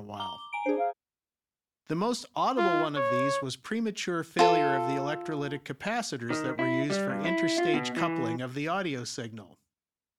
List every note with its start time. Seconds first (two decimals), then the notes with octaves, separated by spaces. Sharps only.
0.19 A#5 D6 G7
0.53 G#5 A#5 D7
0.66 D4 G#4 C5
0.78 F5
2.58 F4
2.97 C#5
4.39 F4 A4
6.30 D#3
6.59 E4
6.90 G3
7.09 G2
7.25 E4
7.58 F4
7.74 B2
7.97 E3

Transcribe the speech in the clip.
while. The most audible one of these was premature failure of the electrolytic capacitors that were used for interstage coupling of the audio signal.